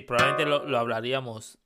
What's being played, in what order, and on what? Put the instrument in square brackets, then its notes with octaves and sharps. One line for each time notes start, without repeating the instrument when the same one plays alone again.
[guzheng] F#4 C5 D5 D#5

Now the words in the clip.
probablemente lo, hablaríamos.